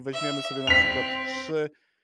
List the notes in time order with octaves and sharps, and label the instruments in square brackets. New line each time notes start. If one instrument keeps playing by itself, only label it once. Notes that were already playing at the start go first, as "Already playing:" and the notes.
[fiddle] E5
[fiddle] C4 [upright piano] B6 F7